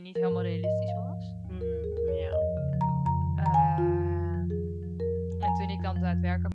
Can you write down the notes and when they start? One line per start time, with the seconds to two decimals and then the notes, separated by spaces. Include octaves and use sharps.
0.15 F3 A#4
0.31 G#2
0.47 F3
0.64 G#2 D#5
0.79 G#2
0.88 F5
0.95 F3
1.13 D#2
1.28 D#2
1.44 D#2
1.60 D#2 A#4
1.76 D#2
1.84 G#4
1.92 D#2 A#4
2.08 F2 C#5
2.24 F2
2.33 D#5
2.42 F3
2.57 C#3
2.73 F3
2.81 A#5
2.89 C#3
3.06 F2 A#5
3.22 D#3
3.38 D#3
3.46 A#5
3.54 D#3 G#5
3.70 D#3
3.78 F4
3.86 F2
4.03 F2
4.19 F3
4.34 F3
4.50 F3 G#4
4.67 F3
4.83 F3
5.00 F2 A#4
5.15 F3
5.32 F2
5.43 G#5
5.47 F3 A#5
5.64 F3
5.80 F2
5.96 F3
6.11 F2